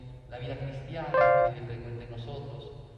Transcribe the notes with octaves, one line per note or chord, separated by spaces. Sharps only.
C5 D5 F5